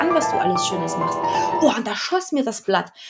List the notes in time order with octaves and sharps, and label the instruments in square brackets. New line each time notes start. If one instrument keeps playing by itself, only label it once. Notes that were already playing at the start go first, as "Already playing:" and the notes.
Already playing: [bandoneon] A2 E3 A#3 E4
[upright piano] D6
A5
G5
G5
D6
[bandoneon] E2 E3 G3
[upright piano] C6
A#5
A5
A#5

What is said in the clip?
an, was du alles Schönes machst? Oh, und da schoss mir das Blatt.